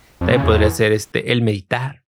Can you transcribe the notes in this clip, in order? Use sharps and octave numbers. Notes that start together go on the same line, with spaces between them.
F2
A#2
C#3
E2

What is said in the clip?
También podría ser este, el meditar.